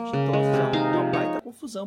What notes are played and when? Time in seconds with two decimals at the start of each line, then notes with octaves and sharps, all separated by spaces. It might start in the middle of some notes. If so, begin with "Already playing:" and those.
Already playing: A#3
0.13 C#3
0.33 G#3
0.53 C3
0.73 D#4 F5
0.93 F3
1.13 D#4 C#5